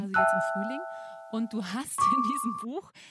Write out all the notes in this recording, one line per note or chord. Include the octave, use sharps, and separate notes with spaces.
E5 G5 A5 E6 F#6
C#6 D6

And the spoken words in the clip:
also jetzt im Frühling. Und du hast in diesem Buch